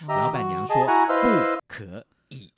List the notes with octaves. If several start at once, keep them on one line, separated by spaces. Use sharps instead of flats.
G4 D#5 E5 A#5
F#4
G#4 D#5 A5
E4 F#4 F#5 G#5 A#5 F#6
E4 B4 C5 D#5 F5 E6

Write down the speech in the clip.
老板娘哦说不可以。